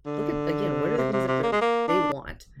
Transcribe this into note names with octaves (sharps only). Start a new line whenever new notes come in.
D3
C3
C3
C3
A#3
G#3
A#3
D4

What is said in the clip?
Look at again, what are the things that they're they want?